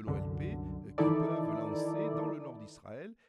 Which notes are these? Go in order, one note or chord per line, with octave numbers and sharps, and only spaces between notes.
C2 F#2 D3
D#3 E3 D#4 E4 A4 D5